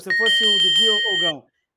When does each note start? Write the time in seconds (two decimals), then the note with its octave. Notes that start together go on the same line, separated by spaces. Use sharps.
0.10 A#6
0.26 G7
0.43 G7
0.60 G7
0.76 G7